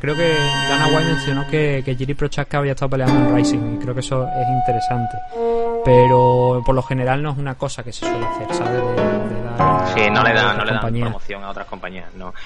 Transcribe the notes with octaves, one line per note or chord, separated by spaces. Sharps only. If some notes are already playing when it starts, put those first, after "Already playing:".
C#3 A#5 G6
C2 D4
F#5
A#3
A#5
E4 F4
B5
E3 F3
F#4
B4
F#3 G#3 A3
F#2 C6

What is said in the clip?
Creo que Dana White mencionó que, que Jiri Prochaska había estado peleando en Rising y creo que eso es interesante pero por lo general no es una cosa que se suele hacer, ¿sabes? De, dar el. Sí, no le dan, no le dan promoción a otras compañías, no.